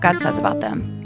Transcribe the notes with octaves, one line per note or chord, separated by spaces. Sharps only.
D#3
F4
D4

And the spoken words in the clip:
God says about them